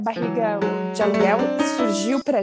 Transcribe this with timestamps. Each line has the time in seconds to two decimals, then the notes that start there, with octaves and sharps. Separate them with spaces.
0.16 F3
0.21 E3 F#3
0.61 F#3 G#3
1.01 G3 A3
1.14 A3
1.19 F#3 G#3
1.39 C4 D4
1.59 C#4 D#4
1.78 D4 E4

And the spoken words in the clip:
barriga de aluguel surgiu pra